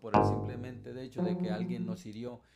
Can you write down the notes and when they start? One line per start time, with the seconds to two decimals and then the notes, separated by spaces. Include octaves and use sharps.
0.14 G1 G#2
1.18 F3 F#3